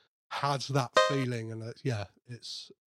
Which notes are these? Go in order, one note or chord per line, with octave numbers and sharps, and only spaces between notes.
C5 D#5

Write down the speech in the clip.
has that feeling and it's, yeah it's